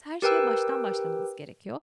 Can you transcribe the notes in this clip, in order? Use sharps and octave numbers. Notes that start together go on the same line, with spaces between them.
G4 A#4 B4 G5 E6